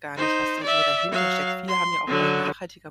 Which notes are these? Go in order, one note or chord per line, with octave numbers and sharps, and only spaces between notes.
D#4 C5
D5 E5
F#3 F5
C6
D3 F#3